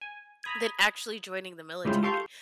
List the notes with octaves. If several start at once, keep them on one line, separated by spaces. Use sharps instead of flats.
G#5
A#5 B5 D#6 G#6
C#3 G3 G#3 E4 F4 C5
G4 A4 F5 C6 C#6 G6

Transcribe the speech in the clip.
than actually joining the military.